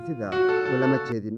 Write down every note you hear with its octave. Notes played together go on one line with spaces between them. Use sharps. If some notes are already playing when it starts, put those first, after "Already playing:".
Already playing: F4
F#4
A4
A4
A4